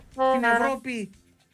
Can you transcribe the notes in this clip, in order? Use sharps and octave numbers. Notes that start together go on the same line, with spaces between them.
C4
A#3
A#3